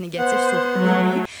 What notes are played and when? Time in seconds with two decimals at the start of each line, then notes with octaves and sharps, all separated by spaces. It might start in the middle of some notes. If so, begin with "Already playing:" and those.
0.18 B3 C5 F#5
0.79 F#3 A3